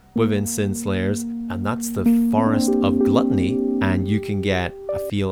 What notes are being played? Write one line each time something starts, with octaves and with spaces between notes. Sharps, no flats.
A#3
A#3
C4
D4
C4
G4
G4
D5